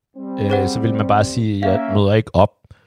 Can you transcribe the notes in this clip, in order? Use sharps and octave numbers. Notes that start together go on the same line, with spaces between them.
G3 C4
G#4 C5 F#5
A#3 C#4 E5 F5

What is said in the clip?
øh, så vil man bare sige, at jeg møder ikke op.